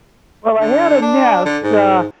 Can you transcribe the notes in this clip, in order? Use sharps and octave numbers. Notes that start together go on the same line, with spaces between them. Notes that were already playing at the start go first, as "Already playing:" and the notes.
D3
D4
D3
G#2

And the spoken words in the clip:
Well, I had a Nest uh,